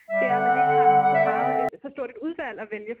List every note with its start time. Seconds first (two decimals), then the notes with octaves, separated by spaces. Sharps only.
0.08 G3 E5
0.27 D3 F#5
0.46 C4
0.65 D3
0.85 G3
1.04 D3 F#5
1.14 E5
1.23 C4 D5
1.32 E5
1.42 D3